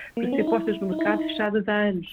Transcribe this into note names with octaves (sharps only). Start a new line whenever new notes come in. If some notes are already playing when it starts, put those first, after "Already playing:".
A#3
B3
C#4
D#4
E4
D#4
E4
D#4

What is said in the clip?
para ser postas no mercado fechadas há anos.